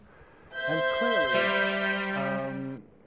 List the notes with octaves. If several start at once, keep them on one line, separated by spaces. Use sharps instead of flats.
C5 E5 G6
G3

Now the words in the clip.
And clearly, um,